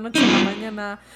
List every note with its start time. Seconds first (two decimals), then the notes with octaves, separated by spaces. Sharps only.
0.15 D#4
0.18 C#4
0.21 B3
0.24 G3
0.26 F4